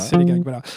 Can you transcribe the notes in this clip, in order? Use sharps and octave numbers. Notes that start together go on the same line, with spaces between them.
F3